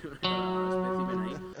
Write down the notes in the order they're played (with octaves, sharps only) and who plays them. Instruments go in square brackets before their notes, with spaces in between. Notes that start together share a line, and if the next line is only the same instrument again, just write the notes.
[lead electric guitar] F#3